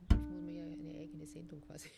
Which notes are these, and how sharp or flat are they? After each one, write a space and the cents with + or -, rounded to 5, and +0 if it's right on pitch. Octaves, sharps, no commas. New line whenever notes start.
D4 +25